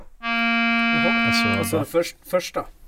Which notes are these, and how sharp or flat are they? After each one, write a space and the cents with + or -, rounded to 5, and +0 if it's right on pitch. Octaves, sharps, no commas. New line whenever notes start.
A#3 -10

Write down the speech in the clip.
Jaha. Alltså, Alltså bara först, första.